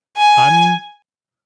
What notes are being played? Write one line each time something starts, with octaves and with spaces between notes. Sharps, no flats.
G#5